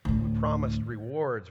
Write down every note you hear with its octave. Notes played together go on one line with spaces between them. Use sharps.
D2 A2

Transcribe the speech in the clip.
We're promised rewards.